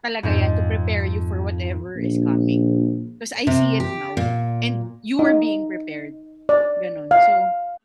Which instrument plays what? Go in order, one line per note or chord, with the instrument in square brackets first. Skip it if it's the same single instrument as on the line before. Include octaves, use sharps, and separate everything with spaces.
[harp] F2 G#2 C4
[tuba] A#1
[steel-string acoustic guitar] C3
G4
A#2
[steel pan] D#4
D5
F5